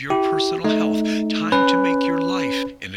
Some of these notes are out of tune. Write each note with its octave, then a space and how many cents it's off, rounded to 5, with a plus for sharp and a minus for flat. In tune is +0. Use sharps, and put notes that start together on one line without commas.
E4 +0 G4 -20
A3 -25 D#4 +0
C#4 +0 B4 +10